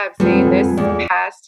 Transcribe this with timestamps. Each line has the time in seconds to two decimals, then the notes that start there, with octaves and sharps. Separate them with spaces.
0.20 F2 G3 B3
0.45 G#3 A4
0.77 E2 D5